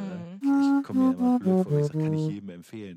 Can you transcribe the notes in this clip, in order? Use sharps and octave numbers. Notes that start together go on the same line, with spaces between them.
C#4
C4
B3
F#3
D3
D#3